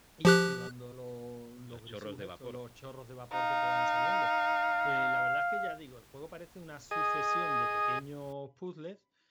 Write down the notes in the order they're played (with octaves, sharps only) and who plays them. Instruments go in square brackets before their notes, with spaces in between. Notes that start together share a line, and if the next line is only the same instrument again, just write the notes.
[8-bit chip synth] F3 G4 F#6
[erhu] D#4 [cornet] F5
[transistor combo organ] G#4 D#5